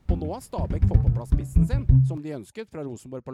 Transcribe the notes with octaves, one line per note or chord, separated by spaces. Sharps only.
F2
E2
F2
G2
A2
A#2
D3
E3
A#2
C3